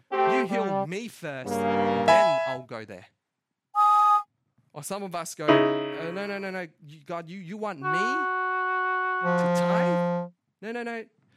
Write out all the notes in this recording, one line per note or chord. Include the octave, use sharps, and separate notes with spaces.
A3 C4 G4
G3
G2 C#3 A#3
E5 G#5 B5
G#5 D#6
C#3 D#4 E4
F#4
F3